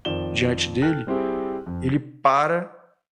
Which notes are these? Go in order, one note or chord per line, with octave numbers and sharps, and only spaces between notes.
F2 D#3 F3 D5 E7 G7
A4 G5 F6 F#6
G3 C4 E4 G4 G#4
F2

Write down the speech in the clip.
diante dele, ele para